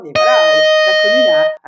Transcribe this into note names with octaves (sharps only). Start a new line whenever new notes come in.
D#5